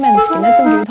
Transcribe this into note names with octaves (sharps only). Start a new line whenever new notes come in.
G#5
A4
E4
F5
D#4